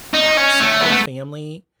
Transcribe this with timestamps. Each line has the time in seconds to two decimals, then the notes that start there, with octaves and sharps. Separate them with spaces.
0.14 D#4
0.37 C#4
0.60 A3
0.81 B3
0.90 A3